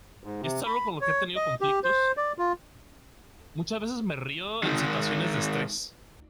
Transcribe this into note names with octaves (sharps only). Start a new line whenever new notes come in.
G#2
C3
B5
C#5
D#5
G4
C5
D5
F4
G#2 D#3